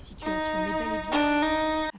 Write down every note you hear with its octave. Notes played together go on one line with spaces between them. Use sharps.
D#4
D4
D#4